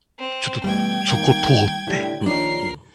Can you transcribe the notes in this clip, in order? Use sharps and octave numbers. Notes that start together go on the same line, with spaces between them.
C4
B2 E3 G3 A3 G5 G#6
G#1 D#3 A#3
A2 D3 E4 G4
A#1 D#3 D4 D#4 A#4 C#5 C7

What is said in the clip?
ちょっとそこ通ってうん